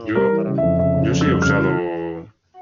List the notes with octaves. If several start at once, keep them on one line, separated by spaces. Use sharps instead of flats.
G3 A#4
E3
C#3
F2 E5
C#3 E5
C#3
F2
E6
G3
C#3 F6
E3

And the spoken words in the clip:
yo, para... yo sí he usado